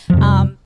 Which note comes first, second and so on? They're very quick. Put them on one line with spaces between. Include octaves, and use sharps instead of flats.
F3 F2 C3 G3